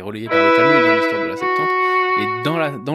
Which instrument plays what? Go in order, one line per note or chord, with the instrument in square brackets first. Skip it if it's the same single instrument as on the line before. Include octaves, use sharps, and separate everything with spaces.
[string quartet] E4 B4 E5
F#4